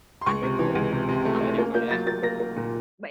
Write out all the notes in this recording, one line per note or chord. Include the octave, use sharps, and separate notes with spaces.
C6
C#2 C#6
C3
E3
C#2
C3
C3
A3
A3
A#3
A#3 G6
F#3 A6
A#3 A6
A#3 A#6
A#3
A#2